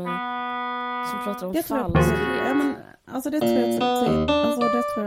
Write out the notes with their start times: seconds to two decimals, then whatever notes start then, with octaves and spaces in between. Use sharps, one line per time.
0.05 B3
1.95 D#2 A#2 C#3 F3 F#4
3.42 A#2
3.81 B3
4.07 D#2
4.28 D4
4.61 D5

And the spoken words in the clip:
eh, som pratar om Det falskhet. till, ja, men, alltså det tror jag till, alltså det tror